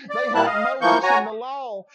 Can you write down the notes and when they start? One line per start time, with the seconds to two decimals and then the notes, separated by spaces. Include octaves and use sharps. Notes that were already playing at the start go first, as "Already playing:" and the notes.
0.10 D5
0.35 A#2 G3 A#3 E4 A5 F#6
0.46 D#5 F5
0.81 E3 F3 A#3 C#6 G6
1.03 F#4 C#5 G#5 A#5